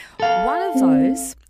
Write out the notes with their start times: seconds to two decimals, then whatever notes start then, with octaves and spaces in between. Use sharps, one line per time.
0.20 A4 F5
0.75 C4